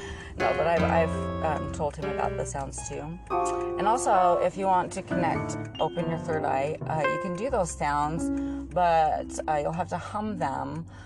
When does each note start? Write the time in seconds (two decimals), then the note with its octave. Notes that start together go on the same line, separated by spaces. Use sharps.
0.40 F#3 F4 G#4
0.76 F2 D#3 E4
0.95 C#5
2.02 G3 G#3
2.78 G#5
3.30 F3 F#4 G4 D#6
4.13 F4 E5 F#5 C#6
5.10 D#1 G#2 C3 E4 D5 F#6
5.34 A2 D3 D#4 A4 D6 C#7
5.75 F7 G7
5.99 G1 F3
6.27 G2 D#3 C4 D#4 G4
6.81 F1
7.04 C5
8.17 C#4